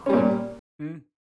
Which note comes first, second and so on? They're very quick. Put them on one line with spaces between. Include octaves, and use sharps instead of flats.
C#4 G3 A#2